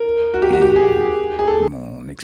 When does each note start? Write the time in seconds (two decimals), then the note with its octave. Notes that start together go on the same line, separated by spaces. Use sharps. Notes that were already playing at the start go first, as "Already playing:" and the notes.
Already playing: A#4
0.34 F#4
0.42 G4
0.53 F#4
0.62 G4
0.76 G#4
1.39 G#4
1.47 A4